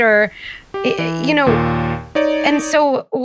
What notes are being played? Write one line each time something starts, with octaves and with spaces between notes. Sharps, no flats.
G4
E3
D#2 A#2
D#4 C#5 D5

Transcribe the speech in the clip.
Or, you know, and so